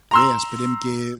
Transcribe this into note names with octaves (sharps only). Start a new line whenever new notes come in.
A#5 C6 E6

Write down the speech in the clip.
Bé, esperem que